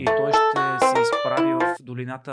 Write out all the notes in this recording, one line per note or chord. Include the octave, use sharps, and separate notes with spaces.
A3
A4
F#4
C4
A#4
D5
E4
F3